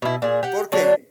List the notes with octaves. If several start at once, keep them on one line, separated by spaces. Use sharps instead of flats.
B2 E4
A#2 G#4
G4 F#5
D3 F#3 D4